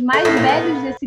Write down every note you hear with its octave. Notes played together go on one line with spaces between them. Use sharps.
A3
A2
A#2
B3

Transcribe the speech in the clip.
mais velhos desse